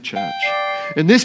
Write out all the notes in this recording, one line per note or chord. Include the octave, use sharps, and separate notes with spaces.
F5 G5
D5 C7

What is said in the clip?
church. In this